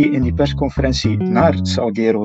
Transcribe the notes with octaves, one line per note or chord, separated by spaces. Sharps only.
D4
E2
C#2
C#2
G#2
F#3
F#2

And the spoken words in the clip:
in die persconferentie naar Salguero